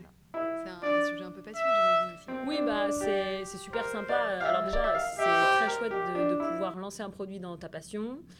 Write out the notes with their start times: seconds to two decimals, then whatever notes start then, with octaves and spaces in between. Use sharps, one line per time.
0.34 E4
0.82 D4 D5
1.56 E5
2.28 C4
2.51 D4
2.76 D4
3.01 G4 D5
3.72 A#4 C5
4.09 D5
4.40 F5
4.45 E5
4.73 D5
4.84 E5
4.95 F5
5.19 G4 E5
5.42 C5
5.67 A#4
5.91 G4
6.15 D4
6.40 E4